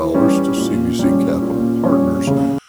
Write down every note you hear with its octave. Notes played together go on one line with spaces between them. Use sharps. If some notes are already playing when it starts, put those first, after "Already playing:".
Already playing: E3
G3 C#4
A#2
G3 C#4
A#2
G3 C#4
C#3